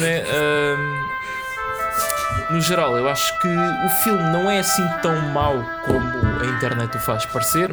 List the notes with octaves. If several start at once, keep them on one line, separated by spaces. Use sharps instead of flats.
C5
A4
E5
D5
E5
G5
G5
E5
G5
G5
E5
E4
D4
E4
D4
C4
E5
E5
E5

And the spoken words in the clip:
né? Ahm, no geral, eu acho que o filme não é assim tão mau como a internet o faz parecer,